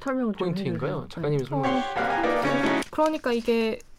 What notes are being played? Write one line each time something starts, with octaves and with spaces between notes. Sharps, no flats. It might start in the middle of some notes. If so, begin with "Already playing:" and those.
G4 C#5 F#5 C6
C2 F#2 G3 A#3 F5 F#6
G4 G#5 A#5
A#3 B3 D4 D#4 D5
C#3 C#4 C#5
F#3 G#3 A3 C#4 D#4 E4